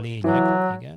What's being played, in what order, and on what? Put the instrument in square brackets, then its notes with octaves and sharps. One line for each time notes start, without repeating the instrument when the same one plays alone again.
[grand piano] E3 [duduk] F#3